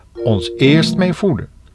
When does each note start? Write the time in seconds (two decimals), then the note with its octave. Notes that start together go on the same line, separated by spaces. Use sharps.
0.15 F4 A#4 D5
0.60 B2 E3 F#3 G3 A3 A#3